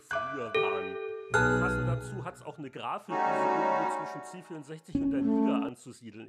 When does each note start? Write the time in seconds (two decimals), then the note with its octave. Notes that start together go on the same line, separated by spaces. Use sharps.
0.11 E5 D6 F#6
0.55 G4 A4
1.34 B1 G#4 B4 A5 F6 F#6
3.10 G3 A3 C#4 D#4 F#4
4.95 C#4
5.21 A3